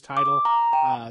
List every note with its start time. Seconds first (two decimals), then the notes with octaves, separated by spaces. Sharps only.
0.17 D6
0.45 A#5
0.73 G5